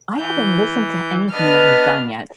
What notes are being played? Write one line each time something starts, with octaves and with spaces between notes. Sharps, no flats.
E3 G6
B3 D4 B4 D#5 F6